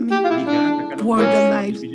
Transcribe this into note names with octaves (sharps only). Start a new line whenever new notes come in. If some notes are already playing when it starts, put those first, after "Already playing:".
G4
F4
E4
D4
E3 A#3 C#4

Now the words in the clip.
me um for the life